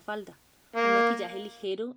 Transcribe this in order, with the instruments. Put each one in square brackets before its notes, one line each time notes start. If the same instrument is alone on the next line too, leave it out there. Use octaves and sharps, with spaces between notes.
[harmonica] A#3